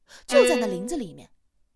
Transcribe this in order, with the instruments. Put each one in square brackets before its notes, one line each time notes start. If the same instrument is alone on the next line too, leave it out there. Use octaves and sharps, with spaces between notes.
[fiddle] B3